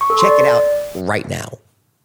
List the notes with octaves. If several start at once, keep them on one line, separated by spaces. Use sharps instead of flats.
C#6
A4
C6
D5